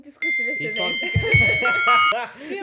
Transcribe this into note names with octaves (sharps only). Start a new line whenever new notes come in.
C7
G7
C#7
F6
D#6